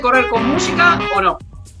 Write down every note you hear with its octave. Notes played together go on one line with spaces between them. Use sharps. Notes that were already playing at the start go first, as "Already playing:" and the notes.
G#4
A#2 G3 C4 G4
F#4
G4
G#4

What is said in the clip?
correr con música o no?